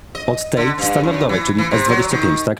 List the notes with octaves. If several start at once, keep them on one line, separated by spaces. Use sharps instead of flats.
D#5
D3
G2
F#2
E3
E3
C3
F#3
D#3